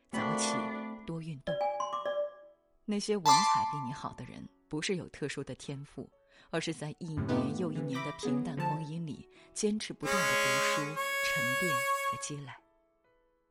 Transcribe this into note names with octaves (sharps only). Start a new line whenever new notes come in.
A#2 D3 A3 C4 D4 F#4 B5
D5
G#5
C6
D6
D5
A5 B5 C6 D6
F#2 A2 C3
A3 B3 D#4 F4 G4 B4
C3 E3
E5 B5 D6 G6 A#6 B6
F#3 B3 G#4
D3 F3 A5
G#3 C#4
C#5